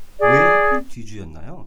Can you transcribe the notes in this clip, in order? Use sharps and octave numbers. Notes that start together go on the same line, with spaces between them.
G#4 D5